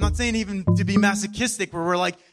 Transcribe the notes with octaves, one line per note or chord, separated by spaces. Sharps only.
G#1 D#2
G#2 F3
G#3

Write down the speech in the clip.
not saying even to be masochistic where we're like,